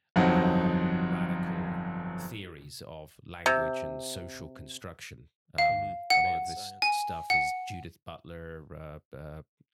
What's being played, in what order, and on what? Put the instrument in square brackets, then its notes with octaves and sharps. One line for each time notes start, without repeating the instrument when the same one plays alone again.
[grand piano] G1 F2 F#3 C4 D#4 F#5
[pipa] C3
[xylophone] F5
F#5
G#5
F#5